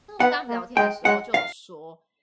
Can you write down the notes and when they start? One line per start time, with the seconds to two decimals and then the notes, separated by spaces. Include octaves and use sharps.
0.20 B3 F#5
0.49 A#3
0.77 G#3 G5
1.05 G#3 F#5
1.34 F5